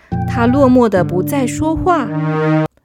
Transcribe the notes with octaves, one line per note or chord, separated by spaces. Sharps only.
F1 F2 A#2 G5
G#2 D3 D4
D#3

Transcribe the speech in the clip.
他落寞的不再说话。